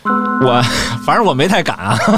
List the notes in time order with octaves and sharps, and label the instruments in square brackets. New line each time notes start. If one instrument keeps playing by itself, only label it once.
[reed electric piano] G#3 B3 [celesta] C6 E6 F#6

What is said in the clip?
我反正我没太敢啊